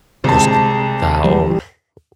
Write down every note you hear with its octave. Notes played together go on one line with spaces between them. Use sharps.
C2 C3 G#3 A5
E3 G3 G4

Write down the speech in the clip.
koska tämä on